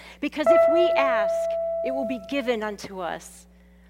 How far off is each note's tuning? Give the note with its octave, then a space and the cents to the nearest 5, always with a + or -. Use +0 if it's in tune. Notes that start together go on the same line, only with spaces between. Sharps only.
E5 +15